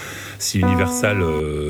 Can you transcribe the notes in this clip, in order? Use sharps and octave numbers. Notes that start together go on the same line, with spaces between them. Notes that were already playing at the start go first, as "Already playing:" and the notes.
B3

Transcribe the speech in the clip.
si Universal